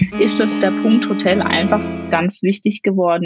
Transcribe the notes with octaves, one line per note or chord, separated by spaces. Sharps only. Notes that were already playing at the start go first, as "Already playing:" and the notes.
G#3 D4
F2 G#3 E4